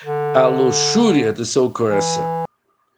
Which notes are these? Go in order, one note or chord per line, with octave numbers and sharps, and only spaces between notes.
D3
E3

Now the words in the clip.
a luxúria do seu coração.